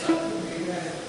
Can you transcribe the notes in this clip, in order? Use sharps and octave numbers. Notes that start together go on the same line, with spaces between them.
E4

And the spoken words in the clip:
sir.